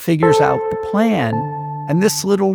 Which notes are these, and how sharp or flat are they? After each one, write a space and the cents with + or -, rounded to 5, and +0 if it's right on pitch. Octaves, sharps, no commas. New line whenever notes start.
A4 +0 C5 +0
D3 +0 A5 -10